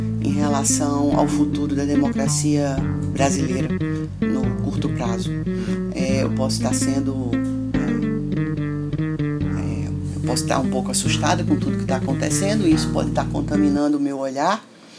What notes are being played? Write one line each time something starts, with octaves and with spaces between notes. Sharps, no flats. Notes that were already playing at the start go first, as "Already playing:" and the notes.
Already playing: A1 A2 A3
G3
A#3
A3
C4
F#1 F#2 D3 D4
D4
D4
C4
A#3
A3
D3
G1 F#2 D3
D#3
F#3
D#3
F#3
D#3
F#3
D#3
A3
A#1 A2 G3
D3
D#3
F#3
D#3
F#3
F#3
F#3
A1 A2 G3
A#3
A3
A#3
C4
C4
C4
G1 G2 D3 C4
A#3
A3
F#3
D#3
D3
D3
D#3
D3
F#1 F#2 D3
D#3
G3
A1 A2 D#3
F#3
F#3
G3
F#3
F#3
D#3
D3
A#1 A#2 D#3
G3